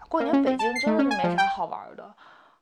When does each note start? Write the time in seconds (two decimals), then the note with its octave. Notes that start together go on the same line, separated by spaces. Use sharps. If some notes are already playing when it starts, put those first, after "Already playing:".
0.20 A#3
0.33 C#4
0.47 C4
0.59 A5
0.75 C7
0.87 A3
0.99 C#4
1.11 G#5
1.24 F3
1.38 G5